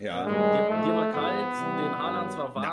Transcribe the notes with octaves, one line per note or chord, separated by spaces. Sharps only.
G2 D#3 G3 G#3
G#2 F3 A3
G#2 F3 B3
C3 E3 G3
G2 D#3 F#3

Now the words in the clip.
Ja. Ähm, dir, dir war kalt, den Haalands war warm.